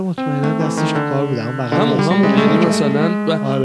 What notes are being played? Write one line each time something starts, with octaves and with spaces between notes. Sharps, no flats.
C4
A3
E3
D#3
D3
D3
G3
G3
G#3
A3
G#3